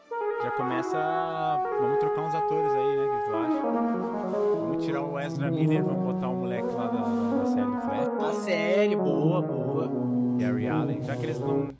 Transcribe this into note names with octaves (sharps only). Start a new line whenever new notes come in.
A#4
G#4
A#4
G#4
G#4
F#4
E4
F#4
F#4
A#4
G#4
E4
D#4
C#4
A#3
A#3
A#3
F#3
A#3
G#3
F#3
G#3
E3
C#3
E3
D#3
D#3
F#3
A#3
B3
A#3
B3
A#3
B3
A#3
C#4
B3
B3
A#3
C#4
B3
A#3
G#3
F#3
E3
D#3
D#3
D#3
C#3
B2
C#3
B2
C#3
B2
B2
D#3
C#3
B2
B2
A#2
B2
C#3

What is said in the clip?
Já começa. Vamos trocar uns atores aí, né? O que tu acha? Vamos tirar o Ezra Miller, vamos botar o moleque lá da, da, da série do Flash. A série, boa, boa. Barry Allen. Já que eles não.